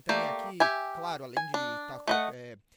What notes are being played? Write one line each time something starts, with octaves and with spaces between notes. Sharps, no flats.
A3 A#3 G4 D5
G4 E5 G#5
G#5
D4
A3 D#5 F#5